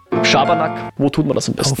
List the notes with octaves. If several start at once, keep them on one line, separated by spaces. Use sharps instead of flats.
A#2 F3 A3
F5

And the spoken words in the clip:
Schabernack, wo tut man das am besten?